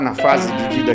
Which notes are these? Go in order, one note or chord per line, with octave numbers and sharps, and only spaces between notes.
E5
F#3
C3
D#4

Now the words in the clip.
na fase de vida